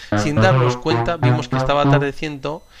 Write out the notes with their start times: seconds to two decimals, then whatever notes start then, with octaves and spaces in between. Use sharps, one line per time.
0.12 G#2
0.37 A2
0.51 C3
0.60 B2
0.91 A#2
1.22 B2
1.52 C3
1.84 C#3